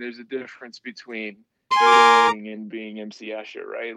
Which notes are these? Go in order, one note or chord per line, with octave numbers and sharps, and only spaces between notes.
A#4 G#5 A#5 C6 D6